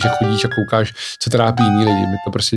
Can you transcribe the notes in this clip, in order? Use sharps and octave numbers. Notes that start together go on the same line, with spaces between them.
D5 F#5 G5 F6
G4
G#6
F#5 G5 D#6
F5 A5